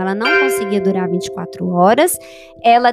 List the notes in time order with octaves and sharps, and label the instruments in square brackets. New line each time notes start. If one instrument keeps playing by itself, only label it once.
[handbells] G4 F5 C7 [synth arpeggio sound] F6 G6 D7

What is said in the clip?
ela não conseguia durar 24 horas, ela